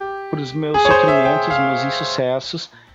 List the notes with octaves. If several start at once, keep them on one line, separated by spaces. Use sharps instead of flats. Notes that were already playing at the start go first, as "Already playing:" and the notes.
Already playing: G4
G#4
C#5
C5
E5
G5
F5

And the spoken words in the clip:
para os meus sofrimentos, meus insucessos,